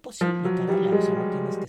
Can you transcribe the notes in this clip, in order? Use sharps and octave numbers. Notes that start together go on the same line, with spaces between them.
F3
F#3
G3
G#3
G3